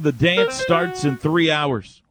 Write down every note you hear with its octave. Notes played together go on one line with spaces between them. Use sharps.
A#4
C4
C5
F#4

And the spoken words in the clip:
The dance starts in three hours.